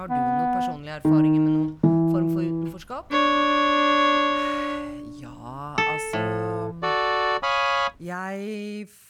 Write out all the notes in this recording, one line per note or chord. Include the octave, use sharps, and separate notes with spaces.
B3
D#3
E3
D4 C#5
A4
A2
F#4 A4 D5
C#5 F5 G#5 B5 D#6